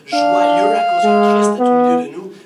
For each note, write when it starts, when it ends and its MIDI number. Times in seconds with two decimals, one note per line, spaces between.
0.13 0.73 62
0.13 1.63 77
1.04 1.53 56
1.59 2.00 59